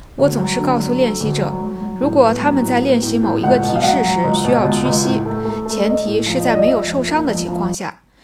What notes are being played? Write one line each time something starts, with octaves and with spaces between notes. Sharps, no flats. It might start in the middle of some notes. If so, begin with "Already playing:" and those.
D2
F#3
D3
F#3
A3
D2
F#3
F#3
F#3
A2
B3
F#3
A2
B3
A2
A2
C#2 F#5
B2
F5
F#3 F#5
F#3
C#2
B2
C#2
C#2
A2
A3
A3
A3
A3 D#5
A2
F3
D#5
F3 D5
D#5
F2 E5
F2
A#3
F2
F3